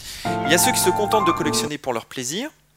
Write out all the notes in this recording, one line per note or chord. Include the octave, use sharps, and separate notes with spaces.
A2 F3 A3 F5
F5
A5
G5
A5
D6
C6
D6
A#2 A3